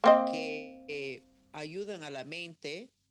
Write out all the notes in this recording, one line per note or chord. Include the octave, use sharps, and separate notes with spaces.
A#3 C4 D#5